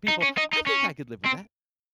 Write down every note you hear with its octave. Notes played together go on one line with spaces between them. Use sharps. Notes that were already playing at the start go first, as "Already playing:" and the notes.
D#4
C#4
D#4
D#4
C#4
C4